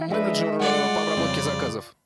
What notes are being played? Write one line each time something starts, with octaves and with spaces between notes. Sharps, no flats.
E2 F3 G#3 D4 B4 D#5 E5
G3 F4 D5 F#5
F2 C#3 G3 C4